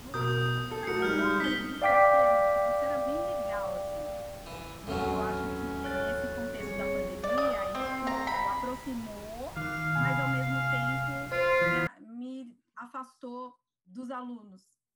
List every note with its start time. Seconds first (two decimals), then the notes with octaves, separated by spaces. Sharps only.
0.14 B2 A#4 D#6 G6
0.72 A4
0.87 A3 F#4 A#4 C#7
1.02 G3 G#3 D#4 F6 G6
1.40 C4 D#4 B6 G7
1.82 D5 F5 G5 D6 B6
4.46 E3
4.87 D#2 A2 E3 F#3 C4 C#4
5.84 C#5 F#6 A6
6.58 D1 G3 C4 G#4 C#5
7.24 D5
7.38 D#6
7.75 C4
8.07 A#5
8.27 B5
9.57 D#3 F5
9.95 C3 G#5
11.32 F4 C5
11.61 E3 B6